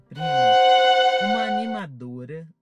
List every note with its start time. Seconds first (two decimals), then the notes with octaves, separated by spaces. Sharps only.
0.20 C5 F#5